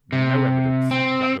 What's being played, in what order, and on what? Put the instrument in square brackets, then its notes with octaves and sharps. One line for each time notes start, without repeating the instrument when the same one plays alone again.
[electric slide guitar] C3
C4